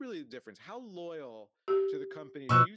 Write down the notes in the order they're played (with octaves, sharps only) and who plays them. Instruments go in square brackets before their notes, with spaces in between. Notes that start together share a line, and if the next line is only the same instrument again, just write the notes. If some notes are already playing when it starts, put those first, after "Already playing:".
[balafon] G4
[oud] B2 F3 [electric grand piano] C#6 E6 F#6